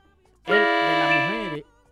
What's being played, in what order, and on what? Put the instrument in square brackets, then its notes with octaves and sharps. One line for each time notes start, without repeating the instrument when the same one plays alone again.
[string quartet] E4 D5 [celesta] G#4 F6 A#6 [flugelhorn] F5
[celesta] A6 D7 E7